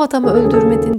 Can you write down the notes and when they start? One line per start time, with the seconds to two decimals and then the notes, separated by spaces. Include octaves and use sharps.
0.24 D#2 G#4
0.35 A4
0.44 C#3 F#3 G#4
0.54 A4
0.64 D#2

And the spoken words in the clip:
adamı öldürmedin